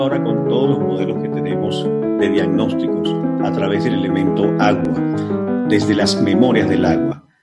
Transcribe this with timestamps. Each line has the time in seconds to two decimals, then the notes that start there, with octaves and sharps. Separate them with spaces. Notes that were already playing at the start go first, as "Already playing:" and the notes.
Already playing: C#4
0.11 E3
0.29 C#3
0.46 G#3
0.64 D3
0.80 F#3
0.99 D3
1.16 A3
1.32 D3
1.51 F#3
1.67 D3
1.85 A3
2.02 E4
2.19 G#3
2.37 E3
2.54 C4
2.71 E4
2.88 G#3
3.05 E3
3.23 C4
3.40 E3
3.57 G#3
3.74 E3
3.91 C4
4.09 E3
4.27 G#3
4.43 E3
4.61 C4
4.78 B3
4.96 D#3
5.13 G#2
5.30 G3
5.47 B3
5.65 D#3
5.81 G#2
5.99 G3
6.16 E4
6.33 F#3
6.51 D#3
6.68 B3
6.86 E4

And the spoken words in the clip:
ahora con todos los modelos que tenemos de diagnósticos a través del elemento agua, desde las memorias del agua